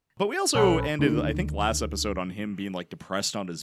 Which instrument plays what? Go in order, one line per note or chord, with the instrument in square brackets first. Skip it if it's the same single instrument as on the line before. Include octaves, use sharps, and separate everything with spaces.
[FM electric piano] B1 C#4 A4 F#5 B5
D2 D3 D#3